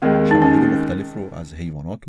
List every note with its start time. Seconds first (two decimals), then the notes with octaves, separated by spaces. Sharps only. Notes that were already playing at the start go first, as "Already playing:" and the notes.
0.02 D#2 D#3 G#3 C4
0.31 D#4
0.42 C#4